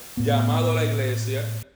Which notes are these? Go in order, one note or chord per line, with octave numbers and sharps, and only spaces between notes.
A2 B3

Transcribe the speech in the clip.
llamado a la iglesia,